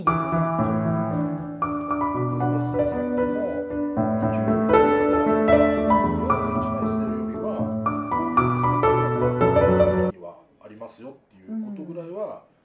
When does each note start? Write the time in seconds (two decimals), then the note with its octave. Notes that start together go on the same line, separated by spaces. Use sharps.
0.07 E3 D6
0.32 E3
0.59 A2
0.85 E3
1.11 D4
1.37 D4
1.62 D4 D6
1.88 D4 D6
2.01 B5
2.14 B2
2.40 D4 F#5
2.66 D4
2.74 B4
2.79 D5
2.92 B3
3.18 D4 B4
3.45 D4
3.70 D4
3.97 A2
4.22 A2
4.48 A3
4.69 B4
4.73 D4 A4
5.00 D4
5.13 A4
5.26 A3
5.48 E5
5.52 D4 D5
5.77 A3
5.90 B5
6.03 E2
6.30 A2 D6
6.55 A2
6.82 A3
7.07 A3
7.34 A3
7.59 A2
7.86 D4 D6
8.11 B3 B5
8.37 B2 D6
8.63 D4 B5
8.83 A4
8.90 B2
9.15 B2
9.21 B4
9.41 F#2 A4
9.56 D5
9.61 B4
9.67 F#3
9.80 D5
9.93 F#3